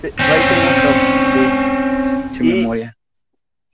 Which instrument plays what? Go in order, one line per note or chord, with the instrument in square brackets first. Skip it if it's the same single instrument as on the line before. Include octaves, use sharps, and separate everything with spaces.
[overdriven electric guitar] C4 C#4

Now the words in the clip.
Right Table Talk, sí. Memoria.